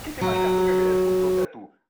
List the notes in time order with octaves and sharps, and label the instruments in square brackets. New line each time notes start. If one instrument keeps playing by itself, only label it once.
[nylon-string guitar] F#3